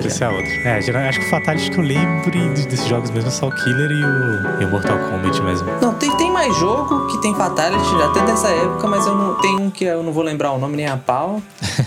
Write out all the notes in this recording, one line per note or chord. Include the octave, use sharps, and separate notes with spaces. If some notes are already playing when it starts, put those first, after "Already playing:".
Already playing: F#2 C#3 E3
D2 C#3 E3 G3 B6
C#7
B6
C#3 E3 G3
C#7
G2 F#3 A3 B6
F#2 C#3 G3
F#3 A3 C#4 F#4 C#7
B2 G3 C#4
C#3 E3 A3 E4 G4
G2 E3 A3 D4
F#6
E3 G3 C#4 G6
C#3 F#3 B3 F#4 F#6
C#3 E3 G3 C#4 F#4
D3 A3 C#4 F#4 C#5
C#3 E3 G3 C#6
E3 A3 E4 A4 C#5
D2 D3 F#3 C#4 G4 B5
E2 B2 G3 D4 C#6
C#3 F#3 C#4 D6
D3 G3 C#4 F#4
E2 C#3 F#3 C#4 E4 B5
D6
C#6
F#3 A3 E4 G4 B4
E3 G3 B3 F#4
D6
F#3 A3 E4 A4 E5 C#6
C#3 G3 C#4 B5